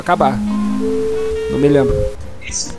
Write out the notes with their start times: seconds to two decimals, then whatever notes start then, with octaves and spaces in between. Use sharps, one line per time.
0.14 G#3
0.51 C4
0.80 A4
1.57 G#4
1.89 C5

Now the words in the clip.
acabar. Não me lembro.